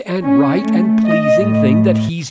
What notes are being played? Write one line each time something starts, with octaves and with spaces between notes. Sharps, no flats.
C#4
A3
D#5
A2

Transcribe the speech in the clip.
and right and pleasing thing that he's